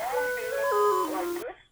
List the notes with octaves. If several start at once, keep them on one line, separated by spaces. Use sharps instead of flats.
B4
C#5
G#4
F#4
D#4
F4